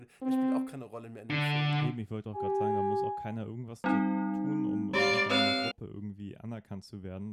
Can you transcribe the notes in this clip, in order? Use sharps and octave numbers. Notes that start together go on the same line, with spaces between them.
C4
D3
G4 G#5
G3 C4 D#4
G#3 G4 D5 F5
C4 B4 C#5 F5